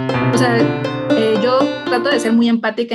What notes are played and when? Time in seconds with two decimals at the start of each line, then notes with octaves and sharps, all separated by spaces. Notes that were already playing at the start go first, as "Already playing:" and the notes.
Already playing: C3
0.09 B2 C5
0.22 C3
0.33 F4
0.59 D3 D4
0.84 C5
1.10 D4
1.35 C5
1.60 D4
1.86 F4
2.11 D4